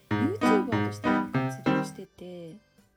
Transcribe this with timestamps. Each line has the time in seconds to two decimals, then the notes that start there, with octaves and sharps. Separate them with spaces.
0.11 G#2
0.41 G3 B3 D#4
0.72 G#2
1.04 G3 B3 D#4
1.34 C3
1.66 D#3 G3 C4